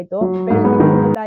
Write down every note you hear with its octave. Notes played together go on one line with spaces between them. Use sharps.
F#3
G#2
G#3 B3
D#3